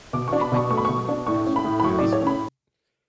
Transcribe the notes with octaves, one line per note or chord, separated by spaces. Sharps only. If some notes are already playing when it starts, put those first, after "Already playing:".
B2 D6
D4 C#6
B5
B2 C#6
A3 C#6
B5
B2 C#6
D4
A2 C#6
C#4
B5
A2
B5
F#3 C#6
A2 D5
C#5
C#4 B5